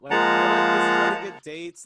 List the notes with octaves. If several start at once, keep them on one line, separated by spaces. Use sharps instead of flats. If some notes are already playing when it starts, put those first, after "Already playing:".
F3 G#3 A#3 F#5 A5 A#5